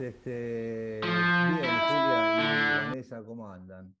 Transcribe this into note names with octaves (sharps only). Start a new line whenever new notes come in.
F3
E4
D3